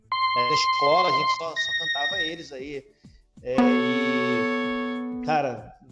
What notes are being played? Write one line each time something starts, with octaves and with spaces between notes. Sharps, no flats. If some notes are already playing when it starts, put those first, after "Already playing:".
C6
A#6
B3 A4 C#5